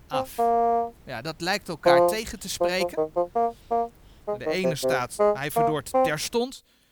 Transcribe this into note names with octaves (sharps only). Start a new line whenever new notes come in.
C4
A#3
F3
F3
F3
D#3
F3
A#3
A#3
G#3
D#3
C3
C3
G#3
A#3
C4